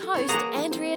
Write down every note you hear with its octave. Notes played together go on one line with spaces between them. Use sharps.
C#5
A#3 G#4 F#5 A#5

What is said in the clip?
host Andrea